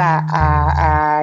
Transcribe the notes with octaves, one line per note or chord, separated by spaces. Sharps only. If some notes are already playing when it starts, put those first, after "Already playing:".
Already playing: D#3
D#2 C#3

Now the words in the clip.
a,